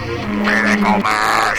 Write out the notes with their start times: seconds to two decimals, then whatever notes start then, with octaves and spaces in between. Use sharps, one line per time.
0.14 G#3
0.67 G3